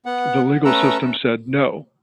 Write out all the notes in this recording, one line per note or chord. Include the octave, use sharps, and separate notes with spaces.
B3 F#5
A3 C#4 A4 B4 A#5 E6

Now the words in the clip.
The legal system said no,